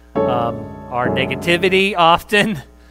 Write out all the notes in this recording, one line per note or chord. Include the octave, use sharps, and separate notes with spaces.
F#2 D3 G#3 C#4 A4 C#5
F#2 D3 G#3 C#4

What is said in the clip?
um, our negativity often,